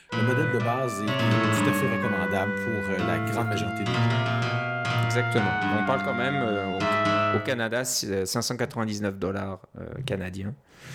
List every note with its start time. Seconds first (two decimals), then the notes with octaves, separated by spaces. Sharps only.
0.12 A#2 B4
0.60 C3 D5
1.07 C3 C#5
1.19 A#2
1.31 A2
1.43 G#2
1.56 G2
2.03 B4
2.99 A2 F5
3.46 F5
3.86 B2
3.94 A#2 F5
4.10 C3
4.26 A#2
4.42 B2
4.85 B2
4.90 A#2
5.37 G#2 F#5
5.62 G2
5.85 F5
6.33 F5
6.80 G#2 E5
7.05 G#2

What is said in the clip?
Le modèle de base est, tout à fait recommandable pour euh, la grande majorité des gens. Exactement. On parle quand même euh, au, Canada, 599 dollars euh, canadiens.